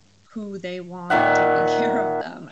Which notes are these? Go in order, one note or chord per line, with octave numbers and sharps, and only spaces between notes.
A#2 D#3 E5 F#5